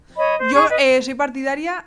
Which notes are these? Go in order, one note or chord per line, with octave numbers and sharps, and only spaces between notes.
C#5 D#5 B5
C5
G#4 C#6
B4 D#5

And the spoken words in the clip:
Yo eh, soy partidaria.